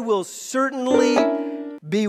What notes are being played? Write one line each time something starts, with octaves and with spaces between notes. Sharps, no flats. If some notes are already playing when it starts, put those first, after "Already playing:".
D4 A#4
C#4 E4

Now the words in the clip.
will certainly be